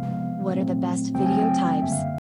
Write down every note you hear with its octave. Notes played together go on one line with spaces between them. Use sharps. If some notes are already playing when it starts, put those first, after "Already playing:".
Already playing: C3 F3 G#3 B3 F5
A#2 F#3 A3 C4
F2 C#3 F#3 A3 C4 G5
G#5
G5
F#2 D3 G3 A#3 E5
F5